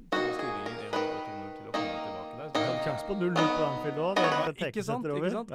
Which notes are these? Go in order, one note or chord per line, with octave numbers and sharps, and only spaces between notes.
D#3 A#3 D#4 F#4
G#4
A#4
D#3 A#3 D#4 B4
D#3 A#3 D#4
D#3 A#3 D#4
F#3 B3 D#4
F#3 B3 D#4 D#5
C#5
B4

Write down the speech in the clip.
på stillingen 1-0 og 2-0 til å komme tilbake der. De hadde sjanse på 0-0 på Anfield òg, den ja, ikke sant, ikke sant?